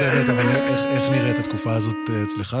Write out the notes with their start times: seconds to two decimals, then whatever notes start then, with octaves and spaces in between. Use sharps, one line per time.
0.10 B3
0.44 C#4
1.11 D4
1.45 D#4